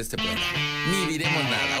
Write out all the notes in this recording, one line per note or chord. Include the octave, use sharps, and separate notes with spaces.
A3
F3
D3
D3
C#3
B2
C#3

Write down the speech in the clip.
este programa. Ni diremos nada.